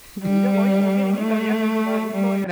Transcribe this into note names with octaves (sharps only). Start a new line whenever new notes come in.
G3
A3
G3